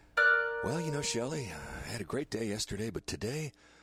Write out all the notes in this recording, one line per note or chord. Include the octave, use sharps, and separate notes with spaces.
A#4 D5 F6 F#6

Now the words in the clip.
well, you know, Shelley, I had a great day yesterday, but today